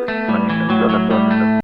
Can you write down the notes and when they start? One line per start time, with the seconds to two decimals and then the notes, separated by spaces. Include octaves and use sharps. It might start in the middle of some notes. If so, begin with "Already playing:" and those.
Already playing: B3
0.08 A3
0.28 A2 G3
0.49 E3
0.69 A2 F#3
0.90 F#3
1.10 A2 G3
1.31 A3